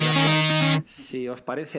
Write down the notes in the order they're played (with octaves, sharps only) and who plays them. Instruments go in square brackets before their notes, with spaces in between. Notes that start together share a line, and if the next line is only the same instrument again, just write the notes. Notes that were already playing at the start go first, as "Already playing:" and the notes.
Already playing: [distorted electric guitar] D#3
[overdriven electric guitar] C#4
D#4
D#4
C#4